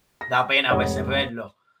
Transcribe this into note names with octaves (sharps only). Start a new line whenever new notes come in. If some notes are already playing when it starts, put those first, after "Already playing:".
A#6
F1 G#2 C#5 D#5 F#5 D#6